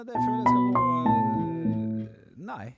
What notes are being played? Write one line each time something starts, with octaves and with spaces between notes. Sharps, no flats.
B2 A5
B2 B5
B2 C6
A2 A5
E3
A2